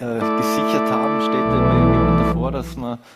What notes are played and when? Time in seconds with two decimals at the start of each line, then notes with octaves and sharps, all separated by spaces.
0.21 A3 E4 D5
1.45 B1 E3